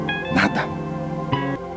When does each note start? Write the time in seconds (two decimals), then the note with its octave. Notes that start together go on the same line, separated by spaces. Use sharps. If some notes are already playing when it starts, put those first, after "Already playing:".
Already playing: D#3 A3 C#4
0.09 G#5
0.25 A5
1.32 C#3 F#3 C#4 B5